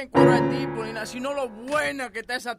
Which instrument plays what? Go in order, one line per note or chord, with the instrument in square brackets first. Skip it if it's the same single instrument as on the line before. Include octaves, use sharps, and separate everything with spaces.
[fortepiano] D2 A#2 E3 C#4 A#5 B5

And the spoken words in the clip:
encueró al tipo ni nada, sino lo buena que está esa